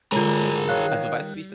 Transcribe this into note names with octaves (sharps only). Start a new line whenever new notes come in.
D3 G#3 F4 G#4 A#4
D#3 C#5 F5 F#6